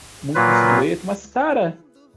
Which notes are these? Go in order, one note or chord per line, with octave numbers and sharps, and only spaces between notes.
A#2 F#3 A#3 F4 B4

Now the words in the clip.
muito desse dueto. Mas, cara,